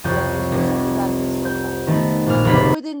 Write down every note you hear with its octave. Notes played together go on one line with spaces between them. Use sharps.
C2 F2 C#4 G6
F1
G6
D#3 A3 B3
A#1 A#2 F6
F1 C#2 F#2 B5 C6 B6